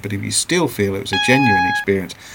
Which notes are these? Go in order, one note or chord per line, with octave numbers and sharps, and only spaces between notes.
G#5